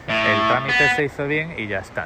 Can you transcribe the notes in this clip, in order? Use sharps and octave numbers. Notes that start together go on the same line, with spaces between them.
A2
B3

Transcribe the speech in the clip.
el trámite se hizo bien y ya está.